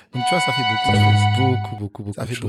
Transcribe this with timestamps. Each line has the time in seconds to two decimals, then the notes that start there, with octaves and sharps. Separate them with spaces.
0.16 F#5 B5
0.89 G#2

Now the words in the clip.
Donc tu vois, ça fait beaucoup Ça de fait choses. beaucoup beaucoup beaucoup Ça fait choses.